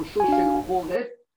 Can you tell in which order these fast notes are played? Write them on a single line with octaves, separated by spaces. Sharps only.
G#5 F#4 D4 F5